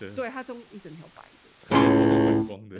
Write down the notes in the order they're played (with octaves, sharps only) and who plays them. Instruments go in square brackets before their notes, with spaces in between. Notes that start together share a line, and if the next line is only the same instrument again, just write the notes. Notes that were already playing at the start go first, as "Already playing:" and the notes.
[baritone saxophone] C#2 [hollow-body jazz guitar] A2 C#4 C6